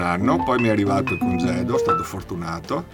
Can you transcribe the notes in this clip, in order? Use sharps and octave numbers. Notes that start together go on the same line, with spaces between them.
F2
A5
E7
C3
D#7
B3
B2
A#4
E6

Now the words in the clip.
anno, poi mi è arrivato il congedo, sono stato fortunato.